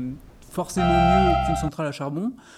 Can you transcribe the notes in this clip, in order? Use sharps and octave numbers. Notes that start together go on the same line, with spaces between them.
C2 E5 F5 G5